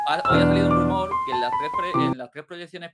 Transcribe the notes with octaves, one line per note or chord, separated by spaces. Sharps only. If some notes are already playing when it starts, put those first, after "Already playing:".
Already playing: G#5
E6
E2 B2 B3 D4 F6
D6
C6
A5
B5
C6
C3 E3 D6